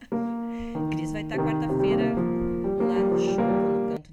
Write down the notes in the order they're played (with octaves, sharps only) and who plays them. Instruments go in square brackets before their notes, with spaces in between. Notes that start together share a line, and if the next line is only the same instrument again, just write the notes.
[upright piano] A#3
D#3
C3
D#3
C3
G3
A#3
A#3
F3
G3
A#3
G3
F3
G3
A#3
G3